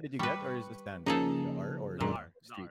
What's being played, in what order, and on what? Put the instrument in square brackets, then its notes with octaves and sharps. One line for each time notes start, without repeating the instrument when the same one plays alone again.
[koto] G3 B4 [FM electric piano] C#6
[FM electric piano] C#3 F3 A#3 [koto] D#4 G#4 A4
[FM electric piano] F#2 D3 G#3 [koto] A#2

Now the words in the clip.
Did you get or is the standard the R or the the, R, the street